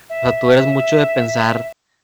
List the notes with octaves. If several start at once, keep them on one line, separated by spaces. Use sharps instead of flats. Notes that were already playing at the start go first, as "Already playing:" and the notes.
E5